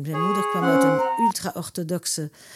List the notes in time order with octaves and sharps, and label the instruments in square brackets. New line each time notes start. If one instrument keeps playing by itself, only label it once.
[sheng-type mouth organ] G#4 C#5
[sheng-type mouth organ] C4 F#5 [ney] C#4
[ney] A#5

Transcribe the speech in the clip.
Mijn moeder kwam uit een ultra-orthodoxe